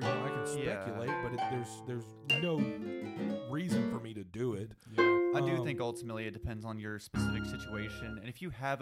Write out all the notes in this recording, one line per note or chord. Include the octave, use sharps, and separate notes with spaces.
D3 G4 C#5
F3 B4
A2 G5
A#3 F7
A3 D#4 D5
C4 F4
E4 F#4 G5
D#3 F3 G#3 C#4 D4 F#4
D#4 C#5
G3 A3 A#3 F#4 B4 C#5
F4 C5
C#2 G#2 F6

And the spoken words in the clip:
You know, I can yeah. speculate, but it, there's there's no reason for me to do it. Yeah. I do Um, think ultimately it depends on your specific situation, and if you have